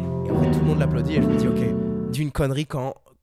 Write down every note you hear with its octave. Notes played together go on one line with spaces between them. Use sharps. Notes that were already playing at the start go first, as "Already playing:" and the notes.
Already playing: F2 C3 F3
D#2 D#3 F#3 B3 D#4
B2 F#3 A3 D4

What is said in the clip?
Et en fait, tout le monde l'applaudit et je me dis, ok, d'une connerie quand,